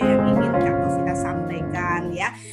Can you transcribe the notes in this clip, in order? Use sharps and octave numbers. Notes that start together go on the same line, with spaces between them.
G1 G#3 C4
G#3 C4
F2 C#3
A#3 C#4
G1 C#4 F4
F2 C#3
G1
F2 D#3
G1
F2 D#3